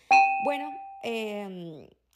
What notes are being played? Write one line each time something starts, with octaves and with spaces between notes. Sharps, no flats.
G5 D#7 E7